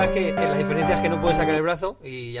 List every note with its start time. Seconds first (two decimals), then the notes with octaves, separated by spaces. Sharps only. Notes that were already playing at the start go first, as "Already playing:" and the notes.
Already playing: G3 C#5
0.37 G3 F5
0.82 G2 G5
1.27 D#3 G5